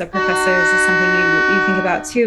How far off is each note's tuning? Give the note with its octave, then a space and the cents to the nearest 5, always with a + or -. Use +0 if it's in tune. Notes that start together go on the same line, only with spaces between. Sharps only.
D#4 -40 F#4 +25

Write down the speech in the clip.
a professor, this is something you you think about too,